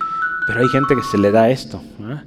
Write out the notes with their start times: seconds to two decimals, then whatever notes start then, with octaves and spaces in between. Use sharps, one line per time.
0.01 E6
0.22 F#6
0.42 F#6
0.64 E6
0.83 C#6